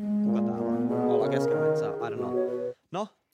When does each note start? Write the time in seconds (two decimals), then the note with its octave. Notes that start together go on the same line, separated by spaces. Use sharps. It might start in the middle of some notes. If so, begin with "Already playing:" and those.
Already playing: G#3
0.25 A#2
0.56 A#2 A#3
0.72 B3
0.88 B2 G#4
1.19 C#3 A#4
1.35 A#4
1.51 D#3
1.84 G#4
1.99 F4
2.07 G#4
2.15 B2 F#4
2.35 C#5
2.47 B4